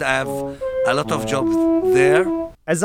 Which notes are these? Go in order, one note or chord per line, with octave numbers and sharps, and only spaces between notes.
C#3
C5
A2
E4
F#4
E4